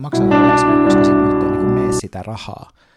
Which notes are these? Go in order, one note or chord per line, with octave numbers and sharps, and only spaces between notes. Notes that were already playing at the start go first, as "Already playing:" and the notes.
C2 B2 E4
D4
D4
E4
C2 B2 D4
C2 B2